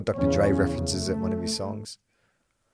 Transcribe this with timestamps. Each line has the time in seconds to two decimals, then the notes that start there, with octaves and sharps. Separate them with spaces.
0.17 E2 C#3 C#4
0.89 A3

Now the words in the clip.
Dr. Dre references it in one of his songs.